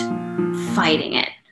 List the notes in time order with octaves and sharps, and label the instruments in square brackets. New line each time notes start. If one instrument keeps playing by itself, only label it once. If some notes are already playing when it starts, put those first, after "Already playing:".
Already playing: [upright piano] A#2 F4
F3
F3
A#2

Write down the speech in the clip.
fighting it,